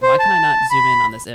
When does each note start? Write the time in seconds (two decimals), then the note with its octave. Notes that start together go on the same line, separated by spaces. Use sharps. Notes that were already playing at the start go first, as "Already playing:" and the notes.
0.03 C5
0.19 A5
0.71 B5